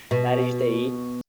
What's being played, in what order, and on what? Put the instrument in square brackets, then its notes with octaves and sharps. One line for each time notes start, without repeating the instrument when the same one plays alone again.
[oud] B2